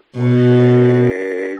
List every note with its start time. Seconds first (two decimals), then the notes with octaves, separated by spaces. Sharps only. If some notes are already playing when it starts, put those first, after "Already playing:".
0.17 B2